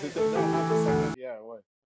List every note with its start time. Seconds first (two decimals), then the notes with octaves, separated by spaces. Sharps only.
0.17 A3 A4
0.35 E3 G4
0.53 E3 E4
0.70 A3
0.88 D2